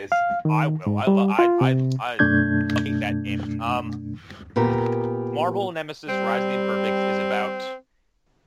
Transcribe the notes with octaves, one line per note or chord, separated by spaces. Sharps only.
F5
D#3
G#2
G3
F4
C3
F#2 B2 A3 D4 G6 G#6
A#2 B3 G4 A#4
G3 C4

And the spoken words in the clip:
gays. I will. I love. I I I hate that game. Um, Marvel Nemesis: Rise of the Imperfects is about